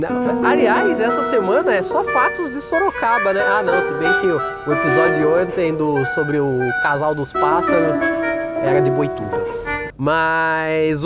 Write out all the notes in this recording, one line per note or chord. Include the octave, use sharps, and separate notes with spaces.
B3
A#3
F#4
E4
B4 F#5
A#4 E5
F#4
F#4
G4
A#4
D5
C#5
B4
C#5
D5
B4 F#5
A#4
G4 G5
G4 F#5
E5
E4 D5
F#4
A#4
G4
A#4
B4
A#4
G5
F#5
G5
F#5
F#4 E5
E4
E5
D4 D5
E4
D4
E4 C#5
A#4
E4
F#4
A#4
A#4
D4